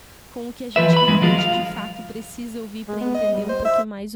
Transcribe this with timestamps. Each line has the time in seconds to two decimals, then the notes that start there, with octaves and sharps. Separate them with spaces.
0.76 E3 F3 B4 E5
0.93 B4 B5
1.07 E2 G2 G#3
1.22 F3 F#3 G#3 F4
1.39 F5
2.88 G#3
3.01 B3
3.15 D#5
3.33 G3
3.49 C5
3.65 E5